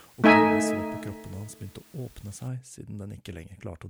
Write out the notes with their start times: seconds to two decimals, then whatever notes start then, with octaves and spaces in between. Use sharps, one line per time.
0.24 A3 D#4 E5 G#5